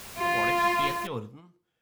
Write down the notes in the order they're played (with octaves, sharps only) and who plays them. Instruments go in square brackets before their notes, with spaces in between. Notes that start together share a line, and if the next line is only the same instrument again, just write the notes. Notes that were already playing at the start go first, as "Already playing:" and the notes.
[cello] F4